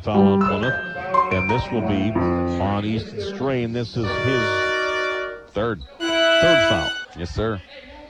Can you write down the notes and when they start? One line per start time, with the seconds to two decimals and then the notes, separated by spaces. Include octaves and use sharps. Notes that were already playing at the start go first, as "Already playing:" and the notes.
0.14 G3
0.41 E6
0.63 G6
1.14 C6
1.31 D7
1.49 A#5
1.76 A2
2.15 F2
4.04 D#4 F#4 A#4 D5
6.01 E4 F#5 F#6